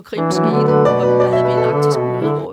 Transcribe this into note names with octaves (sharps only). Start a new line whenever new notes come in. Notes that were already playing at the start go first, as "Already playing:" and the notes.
E3 D4
F#3
E3
A3
D3 B3
D3 B4
B2 D5
B2 B4
D5
E5
B4
A4
D3
B2
D3 E4